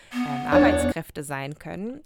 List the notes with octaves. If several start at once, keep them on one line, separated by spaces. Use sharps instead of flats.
B3
E2 D4 C#5